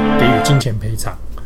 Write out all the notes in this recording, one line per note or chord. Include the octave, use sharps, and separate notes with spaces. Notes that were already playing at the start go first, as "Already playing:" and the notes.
Already playing: D3 A3 C4
F5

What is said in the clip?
给予金钱赔偿，